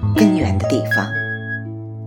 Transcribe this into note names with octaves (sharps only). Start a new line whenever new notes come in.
G#2
D#4
F#2
D#5
G#6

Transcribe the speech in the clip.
根源的地方。